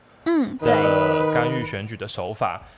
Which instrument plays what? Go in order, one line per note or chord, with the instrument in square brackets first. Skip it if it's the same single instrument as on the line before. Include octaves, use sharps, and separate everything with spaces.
[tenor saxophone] D#3 [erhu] B4